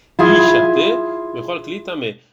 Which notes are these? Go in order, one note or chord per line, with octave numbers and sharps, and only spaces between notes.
E4 F4 G#4